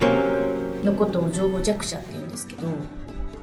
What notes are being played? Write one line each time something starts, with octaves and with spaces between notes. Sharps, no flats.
C3 F#3 A#3 C4 C#4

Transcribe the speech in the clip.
のことを情報弱者って言うんですけど